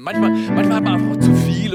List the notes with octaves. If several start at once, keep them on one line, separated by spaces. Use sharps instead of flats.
A2 A3 E4
B2 G3 D4
B2 A3 D4
E2 B2 B3